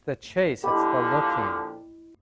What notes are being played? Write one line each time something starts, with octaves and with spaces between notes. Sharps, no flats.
A#2 D3 F3 E4 G4 D#5 B5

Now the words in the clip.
the chase, it's the looking.